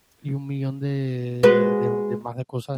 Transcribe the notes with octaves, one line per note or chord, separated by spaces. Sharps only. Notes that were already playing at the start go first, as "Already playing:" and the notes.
G#3 F#4 B4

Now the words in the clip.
un millón de, más de cosas.